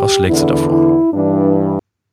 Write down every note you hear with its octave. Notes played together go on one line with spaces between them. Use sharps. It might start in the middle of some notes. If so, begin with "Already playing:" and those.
Already playing: G4
E2 D3 E4
E4
G2 E3 D4